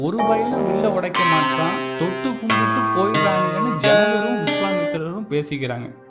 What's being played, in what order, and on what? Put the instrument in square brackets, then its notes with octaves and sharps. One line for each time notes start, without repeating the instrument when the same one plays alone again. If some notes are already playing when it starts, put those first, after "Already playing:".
[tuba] F1 [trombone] A#4 [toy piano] E5 G#5 C#6
[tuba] D#2 [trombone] G3
[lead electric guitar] C3 C6
[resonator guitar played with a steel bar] A2
D#3
G#3
D4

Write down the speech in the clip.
ஒரு பயலும் வில்ல உடைக்க மாட்டான் தொட்டு கும்பிட்டு போயிடுறானுங்கன்னு ஜனகரும் விஸ்வாமித்திரரும் பேசிக்கிறாங்க.